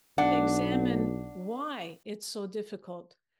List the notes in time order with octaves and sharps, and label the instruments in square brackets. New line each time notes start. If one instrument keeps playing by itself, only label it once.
[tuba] B1 [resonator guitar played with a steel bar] D4 F#5